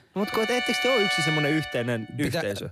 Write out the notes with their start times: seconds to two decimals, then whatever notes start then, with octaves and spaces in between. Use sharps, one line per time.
0.18 D5 F#5